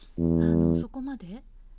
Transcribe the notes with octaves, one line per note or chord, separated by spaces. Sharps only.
E2